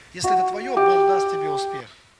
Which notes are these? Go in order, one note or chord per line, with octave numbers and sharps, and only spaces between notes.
F#4
G4